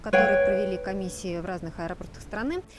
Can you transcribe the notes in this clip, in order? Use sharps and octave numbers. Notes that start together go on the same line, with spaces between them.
B4 C#5 F5 G5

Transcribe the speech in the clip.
которые провели комиссии в разных аэропортах страны,